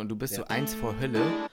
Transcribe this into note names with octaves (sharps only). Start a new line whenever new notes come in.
A3
G#3 D4 E4 A5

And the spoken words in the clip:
Und du bist so eins vor Hölle